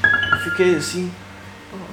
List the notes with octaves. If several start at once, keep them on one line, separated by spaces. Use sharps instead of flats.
G#6
F6
F#7
F6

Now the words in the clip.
E fiquei assim, "Oh,